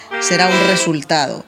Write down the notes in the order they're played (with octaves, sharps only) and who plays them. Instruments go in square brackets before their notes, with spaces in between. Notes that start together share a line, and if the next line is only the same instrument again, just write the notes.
[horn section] A#3 G4
[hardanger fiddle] E4 C5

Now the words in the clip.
será un resultado.